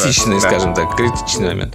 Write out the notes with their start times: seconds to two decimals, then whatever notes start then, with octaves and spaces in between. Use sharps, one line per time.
0.19 A2 A3 C#6
0.33 B5
0.47 A5
0.56 E5
0.62 F#5
0.76 B5
0.90 C#6
1.04 A5
1.33 B2 A3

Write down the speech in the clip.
Критичный, да. скажем так, критичный момент.